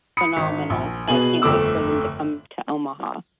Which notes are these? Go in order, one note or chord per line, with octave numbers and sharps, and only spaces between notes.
B5 D#6 C#7
G#1
A#1
B2 B3 G#4 G#5 F#7
G1 F2 A3 D6 E6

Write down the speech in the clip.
phenomenal. So I can't wait for them to come to Omaha.